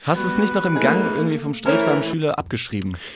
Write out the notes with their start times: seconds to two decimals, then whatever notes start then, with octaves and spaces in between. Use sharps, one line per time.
0.16 G3 B3 F#4 B4
0.75 A3 A#3 D#4 G#4
1.66 E3 A3 C#4 A#4 C5 C#5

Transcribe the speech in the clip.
Hast du es nicht noch im Gang irgendwie vom strebsamen Schüler abgeschrieben?